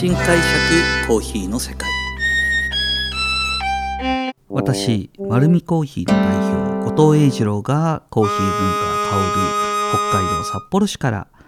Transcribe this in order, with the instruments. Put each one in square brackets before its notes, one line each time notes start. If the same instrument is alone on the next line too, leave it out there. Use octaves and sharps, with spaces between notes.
[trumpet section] A4 B4
[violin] B5
A#6
G#6
E6
G5
C4
[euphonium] G2
G3
[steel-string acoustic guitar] G3 A3 C4
[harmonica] G#3 D#6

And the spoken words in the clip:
新解釈コーヒーの世界。私丸見コーヒーの代表後藤英二郎がコーヒー文化香る北海道札幌市から